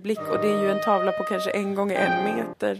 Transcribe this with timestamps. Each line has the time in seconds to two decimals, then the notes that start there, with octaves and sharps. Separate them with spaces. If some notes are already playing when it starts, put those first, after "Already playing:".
0.16 G2 D#3 G3 D#5
1.93 C3 F3 G#3 D4 G5